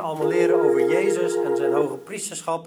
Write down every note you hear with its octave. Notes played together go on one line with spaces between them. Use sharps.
F4 G#4 A#4